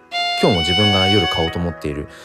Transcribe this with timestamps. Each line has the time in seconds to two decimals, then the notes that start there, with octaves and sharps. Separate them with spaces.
0.12 F5
0.54 F#5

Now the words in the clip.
今日も自分が夜買おうと思っている